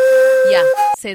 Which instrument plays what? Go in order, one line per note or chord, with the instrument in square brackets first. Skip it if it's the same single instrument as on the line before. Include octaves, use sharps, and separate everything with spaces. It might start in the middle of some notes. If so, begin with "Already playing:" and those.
Already playing: [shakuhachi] C5
G#5